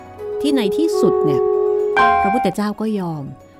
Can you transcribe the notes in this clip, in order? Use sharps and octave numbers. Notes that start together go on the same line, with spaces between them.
G#4
F#4
F5 G5 C6 G6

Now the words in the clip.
ที่ในที่สุดเนี่ยพระพุทธเจ้าก็ยอม